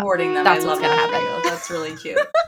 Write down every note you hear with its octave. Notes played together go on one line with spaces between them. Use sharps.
F#4
A#4
B4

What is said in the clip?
hoarding them. That's I what's going to happen. You. That's really cute.